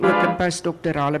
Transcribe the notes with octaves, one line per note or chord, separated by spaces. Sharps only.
F3 G#3 D4 F4 B4